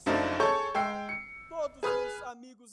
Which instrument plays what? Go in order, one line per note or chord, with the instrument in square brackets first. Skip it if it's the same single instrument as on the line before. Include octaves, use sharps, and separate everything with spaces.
[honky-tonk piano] F#1 F#2 F3 A3 D4 D#4
G#4 A4 C#5 C#6 G6
G#3 G5 E6 C7
C#7
G#4 B4 D#6 F6